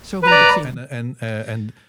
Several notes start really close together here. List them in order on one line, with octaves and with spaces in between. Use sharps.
B4 A#5 D5